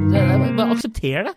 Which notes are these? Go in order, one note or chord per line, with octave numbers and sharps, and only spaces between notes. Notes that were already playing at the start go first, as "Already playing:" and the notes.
Already playing: G2 D#3
C3 C4
A#3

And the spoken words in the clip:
Bare aksepter det.